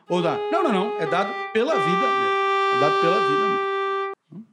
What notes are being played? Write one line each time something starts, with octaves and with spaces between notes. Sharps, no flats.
G#4
G4
G4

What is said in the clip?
Ou da. Não, não, não. É dado pela vida mesmo. É dado pela vida mesmo.